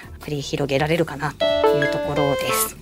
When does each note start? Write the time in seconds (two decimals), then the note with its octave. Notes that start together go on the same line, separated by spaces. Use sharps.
1.41 D4 E5
1.64 E4 A4
1.82 G#6 C7
2.17 C5
2.49 A3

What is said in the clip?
繰り広げられるかなというところです。